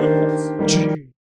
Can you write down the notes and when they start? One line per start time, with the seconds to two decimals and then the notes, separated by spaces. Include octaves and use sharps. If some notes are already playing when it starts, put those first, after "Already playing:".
Already playing: D#3 A#3 D4 G4 C5
0.59 D#3 G3 A#3